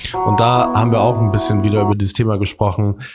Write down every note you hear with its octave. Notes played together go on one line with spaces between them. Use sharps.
F#3
B3 E4
F#3
B3 E4
F#3